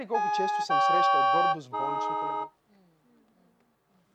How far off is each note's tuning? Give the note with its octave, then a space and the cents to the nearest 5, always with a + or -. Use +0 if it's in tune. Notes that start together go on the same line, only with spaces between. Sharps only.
G#4 -25 G#5 +15
C#5 +30 G5 +0
D#4 +0 G#4 +30